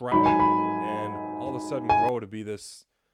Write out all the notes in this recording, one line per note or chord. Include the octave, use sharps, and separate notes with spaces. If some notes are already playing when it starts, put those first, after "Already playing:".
G#2 F#3 D#4 B5
G#5
B5
G#5